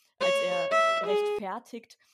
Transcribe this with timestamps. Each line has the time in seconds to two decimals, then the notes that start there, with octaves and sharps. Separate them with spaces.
0.21 C#5
0.71 E5
1.07 G#4